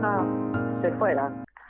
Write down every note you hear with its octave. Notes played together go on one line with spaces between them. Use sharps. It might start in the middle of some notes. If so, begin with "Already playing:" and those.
Already playing: A#2 G#3 C4 D#4 F6
G#3 C4 D#4
A#2 F6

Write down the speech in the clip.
no se fueron,